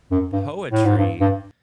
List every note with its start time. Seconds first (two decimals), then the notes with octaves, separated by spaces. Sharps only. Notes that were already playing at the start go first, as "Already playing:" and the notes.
0.11 F#2
0.32 G2
0.71 A2
0.85 G#2
0.98 G2
1.21 G2